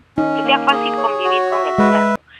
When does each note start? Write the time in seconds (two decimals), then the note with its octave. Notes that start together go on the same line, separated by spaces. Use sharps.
0.17 C#4 D#4
0.44 A#3
0.72 G#4
0.97 C#5
1.25 F#4
1.51 E5
1.78 G#3 B4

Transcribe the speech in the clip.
que sea fácil convivir con el perro,